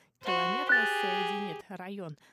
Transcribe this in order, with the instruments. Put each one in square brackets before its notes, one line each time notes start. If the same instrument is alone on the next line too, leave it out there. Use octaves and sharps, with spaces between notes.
[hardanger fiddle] F#4 C5
[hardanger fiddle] G4 G#4 [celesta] F#6 A6